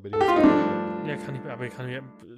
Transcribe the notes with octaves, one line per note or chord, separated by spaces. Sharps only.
A4
G4
F4
D#4
G2 F3 A3 D4